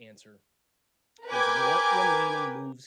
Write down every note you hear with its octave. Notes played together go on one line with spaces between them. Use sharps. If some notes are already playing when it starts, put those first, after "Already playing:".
A#4 B4 G5 G#5 D6 G#6